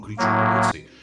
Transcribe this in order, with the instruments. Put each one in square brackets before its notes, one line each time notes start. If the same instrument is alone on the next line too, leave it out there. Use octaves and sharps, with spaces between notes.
[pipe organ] A2 F#3 A#3